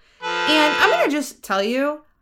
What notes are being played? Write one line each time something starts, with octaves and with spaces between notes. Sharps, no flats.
F3 A4 B4